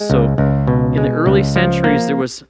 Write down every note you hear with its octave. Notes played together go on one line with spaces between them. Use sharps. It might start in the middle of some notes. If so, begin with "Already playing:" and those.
Already playing: G#3
C#2
C#2
B2
G#3
C#2
F3
A#3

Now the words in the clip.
So in the early centuries, there was